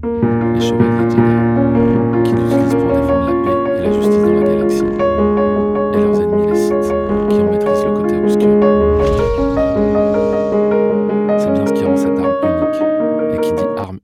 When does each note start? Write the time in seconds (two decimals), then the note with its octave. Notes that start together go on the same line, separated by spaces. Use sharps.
0.03 A#3
0.22 A#2
0.41 F4
0.60 A#3
0.80 A#2
0.99 F4
1.17 A#2
1.37 F4
1.56 C#4
1.75 A#3
1.94 A#2
2.13 F4
2.32 A#2
2.51 C#4
2.70 A#3
2.89 C#4
3.09 C#5
3.27 F4
3.46 C#5
3.65 C#5
3.85 G#3
4.04 G#3
4.23 F4
4.42 C#5
4.61 F4
4.80 F4
4.99 C#5
5.18 G#3
5.37 C#5
5.56 G#3
5.75 C#5
5.94 G#3
6.14 G#3
6.33 G#3
6.51 F4
6.71 C#5
6.90 C#5
7.09 G#3
7.28 G#3
7.47 G#3
7.66 C#5
7.85 G#3
8.04 F4
8.23 G#3
8.42 G#3
8.62 C#5
8.80 G#3
9.00 C#5
9.19 A#4
9.38 C#4
9.57 D#5
9.76 G#3
9.95 D#5
10.14 A#4
10.33 D#5
10.52 G#3
10.71 A#4
10.90 G#3
11.09 G#3
11.29 D#5
11.48 C#4
11.66 A#4
11.86 C#4
12.05 A#4
12.24 C#5
12.43 D#4
12.62 D#4
12.81 D#4
13.00 A#3
13.19 A#4
13.38 A#4
13.57 C#5